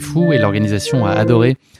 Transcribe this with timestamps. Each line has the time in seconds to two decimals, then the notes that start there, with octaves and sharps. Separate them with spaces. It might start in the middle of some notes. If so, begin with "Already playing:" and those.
Already playing: D3
0.19 D5
0.85 A#4
0.95 E3 C5